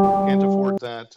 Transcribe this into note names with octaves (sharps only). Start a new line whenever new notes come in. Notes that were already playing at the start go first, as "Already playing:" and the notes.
Already playing: G3